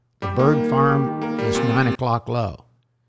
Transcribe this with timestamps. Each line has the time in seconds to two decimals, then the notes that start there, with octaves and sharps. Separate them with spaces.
0.22 G3 G4
0.39 D#3 A#3
0.56 A#4
0.72 A#3
0.89 G4
1.06 D#3
1.21 A#3 A#4
1.38 G3 A#3
1.55 A#2 C4
1.73 C3